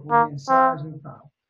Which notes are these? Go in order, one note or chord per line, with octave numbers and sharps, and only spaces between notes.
A#3
C4